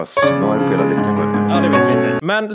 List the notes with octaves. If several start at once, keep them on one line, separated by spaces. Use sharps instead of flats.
C#5
C#3 D5
F3
C#3
G#3
G#2
G#3
G#2
C#4
B2 C#5
A3